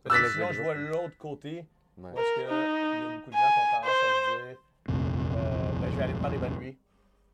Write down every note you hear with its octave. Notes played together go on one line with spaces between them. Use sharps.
E6 F#6 A6 B6
A#4
D#4
G#5
C5
D#1 A#1 F2 C3